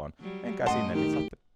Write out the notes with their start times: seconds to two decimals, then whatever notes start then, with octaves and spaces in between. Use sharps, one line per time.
0.20 F#3 G3
0.66 F#2 A2 D#5 F#5 A5 C6
0.95 D#3 G4